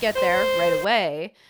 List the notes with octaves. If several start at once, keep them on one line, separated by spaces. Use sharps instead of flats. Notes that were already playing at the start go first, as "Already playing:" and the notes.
C5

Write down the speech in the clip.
get there right away